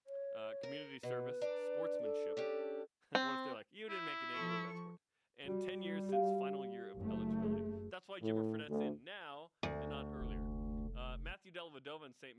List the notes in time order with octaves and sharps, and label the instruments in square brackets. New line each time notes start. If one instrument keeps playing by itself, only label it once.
[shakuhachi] C#5
[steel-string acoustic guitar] A#4
[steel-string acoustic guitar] B2 [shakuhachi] B4
[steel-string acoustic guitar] D4 D5 A#5
[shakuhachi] A4
[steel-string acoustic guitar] C#4 D4 G4
[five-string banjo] C4
[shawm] E4
[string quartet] F3 A4 C#6
[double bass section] G3 [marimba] F#4
[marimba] G4 F5
[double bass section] F#1 A3
[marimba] G#4
[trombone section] A2
D2
[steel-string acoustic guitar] D2
[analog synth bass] F1